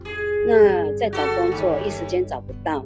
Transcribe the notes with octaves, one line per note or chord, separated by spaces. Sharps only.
G#4
F#4 A4
D#2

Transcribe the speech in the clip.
那在找工作，一时间找不到。